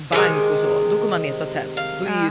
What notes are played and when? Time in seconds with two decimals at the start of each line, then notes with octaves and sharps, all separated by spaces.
0.12 C3 D#3 G#3
1.77 F5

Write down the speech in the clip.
bank och så, då kommer han heta Ted. Då är Ja.